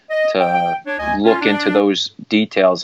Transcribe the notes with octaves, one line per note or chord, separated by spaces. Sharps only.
D#5
G5
D4 C#5
D2 D#5 G#5
C#4 F4
D4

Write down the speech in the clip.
to look into those details.